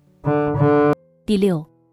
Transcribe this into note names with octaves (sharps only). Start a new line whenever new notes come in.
D3
D3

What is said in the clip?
第六，